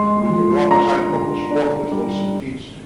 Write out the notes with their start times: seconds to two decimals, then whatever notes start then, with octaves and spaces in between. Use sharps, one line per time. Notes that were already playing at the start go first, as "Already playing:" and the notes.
Already playing: G#3 C6
0.30 F3
0.70 D4 A#5
1.10 D3
1.50 D4
1.92 G3